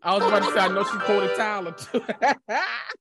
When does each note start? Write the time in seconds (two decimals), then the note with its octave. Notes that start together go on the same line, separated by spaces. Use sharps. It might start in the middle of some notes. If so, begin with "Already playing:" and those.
0.19 D4 A4 C5 E6 G6
0.29 D6 F6
0.39 E6 G6
0.49 D6 F6
0.60 E6 G6
0.70 D6 F6
0.80 C6 E6
0.90 D6 F6
1.00 G4 B4 D5 E6 G6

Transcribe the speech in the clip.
I was about to say, I know she quoted Tyler too.